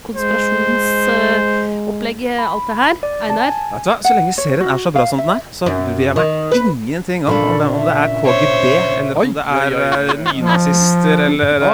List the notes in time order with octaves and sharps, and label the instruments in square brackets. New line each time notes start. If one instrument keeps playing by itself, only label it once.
[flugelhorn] G#3 [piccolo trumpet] C5
[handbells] B5
D5
A5
G#5
[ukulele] F#5
C#5
F#4
F5
E5
[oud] F#2
D#3
B4
[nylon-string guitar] A#2 C#3 D4 [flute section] A4 B5
[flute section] E5
[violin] C5 C#5
[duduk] F3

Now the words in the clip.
konspirasjonsopplegg, alt det her? Einar? Vet du hva, Så lenge serien er så bra som den er, så bryr jeg meg ingenting om om, hvem, om det er KGB, eller Oi, om det er oi, eh, nynazister, eller Å,